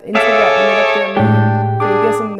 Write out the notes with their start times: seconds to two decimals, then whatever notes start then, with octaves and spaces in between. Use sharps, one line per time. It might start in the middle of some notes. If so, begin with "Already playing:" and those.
0.15 G#4 A4 C#5 E5 F5 D6 E6
1.17 A2 G#3 D4 G4 G5
1.80 D4 G#4 D6